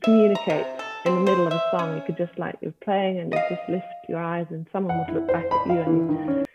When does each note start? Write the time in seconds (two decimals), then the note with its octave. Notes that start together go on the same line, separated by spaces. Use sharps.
0.04 E5
0.35 A#5
0.50 C3
0.79 A4
1.06 C4
1.27 C5
1.51 E5
1.79 C#4
3.33 D#5 F5
4.89 F#5
5.08 E4
5.29 C5
5.51 B5
5.70 F5
5.87 E3
6.09 D#3
6.28 C#4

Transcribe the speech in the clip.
communicate in the middle of a song. You could just like you're playing and you just lift your eyes and someone would look back at you and you. Mm-hmm.